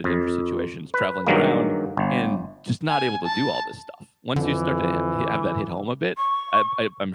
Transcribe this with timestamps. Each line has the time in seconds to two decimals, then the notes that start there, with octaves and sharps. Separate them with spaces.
0.04 F2
0.94 B4
1.27 G2 D#3 F#3 G#3 A#3
1.97 G1
2.89 G#5
3.26 A5
4.36 F2 D3 E3
6.17 C#6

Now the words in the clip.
of dangerous situations, traveling around and just not able to do all this stuff. Once you start to have that hit home a bit, I, am